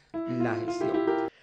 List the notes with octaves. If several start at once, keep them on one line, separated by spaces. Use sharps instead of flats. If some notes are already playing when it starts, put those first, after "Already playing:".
E4
F4
F4
E4 G4
E4 G4
G4 A#4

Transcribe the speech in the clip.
la gestión.